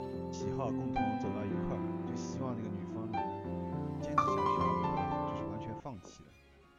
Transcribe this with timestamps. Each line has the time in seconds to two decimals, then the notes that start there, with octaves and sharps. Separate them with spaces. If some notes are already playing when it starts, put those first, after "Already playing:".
Already playing: F2 C3 G3 C4 A5
0.13 F2
0.40 C3
0.68 C4
0.96 B3 G5
1.23 G2
1.50 F3
1.78 E4
2.06 B3
2.34 G2
2.62 F3
2.89 E4
3.13 G5
3.17 G3 A5
3.44 F2
3.72 D3
4.00 D4
4.18 D6
4.27 G3 C6
4.38 B5
4.46 C6
4.56 F2 C6
4.65 B5
4.83 D3 A5
4.97 G5
5.11 D4 A5
5.39 E4